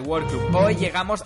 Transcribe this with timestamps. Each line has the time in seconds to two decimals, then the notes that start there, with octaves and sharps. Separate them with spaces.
0.15 C2 G#2 A#4
0.48 E3 F3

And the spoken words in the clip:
World Club. Hoy llegamos